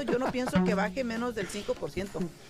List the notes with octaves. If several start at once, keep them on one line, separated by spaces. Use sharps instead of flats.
F#3